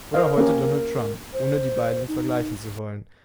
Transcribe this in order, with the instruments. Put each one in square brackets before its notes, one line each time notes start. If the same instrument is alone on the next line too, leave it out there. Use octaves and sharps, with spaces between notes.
[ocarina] A#4 [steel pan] C5 D#5 F5
[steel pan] A#3 C#4 G4
[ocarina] C5
D#4